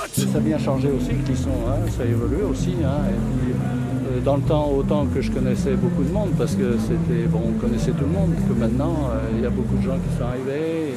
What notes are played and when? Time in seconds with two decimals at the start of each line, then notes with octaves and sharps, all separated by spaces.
0.17 C3 G3
0.37 D2 A3
0.55 C3 A3
0.74 D2 C4
0.92 F1 B3
1.11 C3 D4
1.29 E2 C4
1.48 F1 D4
1.67 A2 D4
1.85 B1
2.04 A2 C4
2.23 B1 D4
2.41 G1 C4
2.59 C3 F3
2.78 F2 E3
2.97 G1 G3
3.15 C3 A3
3.35 D2 B3
3.53 C3 G3
3.72 D2 B3
3.90 B2 C4
4.09 B1 B3
4.27 B2 E3
4.46 B1 D3
4.65 G1
4.83 C3 G3
5.02 F2 B3
5.20 G1 A3
5.39 C3 G3
5.58 C2 F3
5.70 G3
5.77 C3 F3
5.96 C2
6.14 A1 E3
6.32 D3 F3
6.51 G2 G3
6.69 A1 A3
6.88 E1 E3
7.06 C3 E3
7.25 D2 E3
7.44 E1 A3
7.63 G1 A3
7.82 D3 E3
8.00 F2 E3
8.19 G1 E3
8.37 C3 G3
8.55 C2 A3
8.75 C3 C4
8.93 C2 D4
9.12 B2 C4
9.31 C2 A3
9.49 B2 G3
9.60 A3
9.68 C2 G3
9.86 F1 F3
10.05 C3 E3